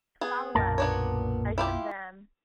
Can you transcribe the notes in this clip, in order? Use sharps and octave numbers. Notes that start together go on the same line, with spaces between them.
B3 G#4
B1 F#2 A#2 A#3 A#4 A5
B3 D4 C#5
E4 F4 G4